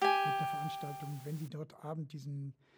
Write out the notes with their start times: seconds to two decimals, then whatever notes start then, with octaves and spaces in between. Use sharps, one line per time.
0.02 G4 G#5